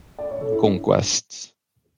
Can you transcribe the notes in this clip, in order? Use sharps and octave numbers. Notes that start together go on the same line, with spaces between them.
D5
C#5
A4
E4
D4